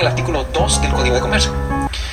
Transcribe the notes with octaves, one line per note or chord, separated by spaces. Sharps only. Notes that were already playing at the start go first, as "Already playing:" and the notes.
B2
C4
C#2
F5
B4
E6
A6
C#4